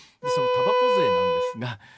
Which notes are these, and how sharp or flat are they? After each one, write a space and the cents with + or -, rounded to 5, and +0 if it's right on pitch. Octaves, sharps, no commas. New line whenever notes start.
B4 +20